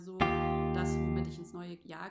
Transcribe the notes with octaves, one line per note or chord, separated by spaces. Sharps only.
D#2 F4 G4